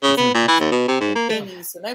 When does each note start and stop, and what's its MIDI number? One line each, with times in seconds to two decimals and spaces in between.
0.03 0.13 49
0.17 0.32 59
0.34 0.47 46
0.48 0.58 52
0.60 0.71 39
0.72 0.87 47
0.88 0.99 48
1.00 1.12 44
1.15 1.26 58
1.29 1.37 57